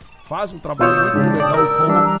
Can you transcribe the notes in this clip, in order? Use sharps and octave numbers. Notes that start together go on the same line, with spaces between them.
B2 F4 C#5 D#6 E6 G6
G#2 C#3 D4 G4 G#4
D5 G5 A5 D#6
A#4 E6
E3 G3 D4
A#5